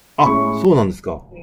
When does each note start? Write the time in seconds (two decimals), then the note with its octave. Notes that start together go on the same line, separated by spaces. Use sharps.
0.20 B5
0.26 A2 G#3 C#4 E4 C#6